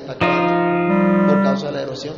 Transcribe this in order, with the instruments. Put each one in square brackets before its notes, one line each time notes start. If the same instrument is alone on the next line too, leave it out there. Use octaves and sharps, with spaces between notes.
[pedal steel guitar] F3 D#4 F4
[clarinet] G3